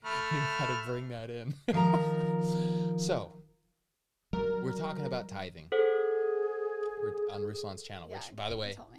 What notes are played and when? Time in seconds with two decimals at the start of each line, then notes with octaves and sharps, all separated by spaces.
0.05 A3 B5 F6
1.73 D#3 F3 A#4 A#5
4.33 F#3 G3 A#4
5.72 G#4 A4 C5 F#5